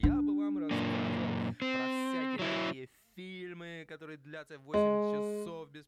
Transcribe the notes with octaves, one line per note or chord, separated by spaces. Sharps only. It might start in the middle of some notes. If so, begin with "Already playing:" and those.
D4
F#2 A#2 A#3
C4
F#3 E4
G#3